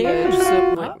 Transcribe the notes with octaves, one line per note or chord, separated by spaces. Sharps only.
F4
F#4
F#4
F4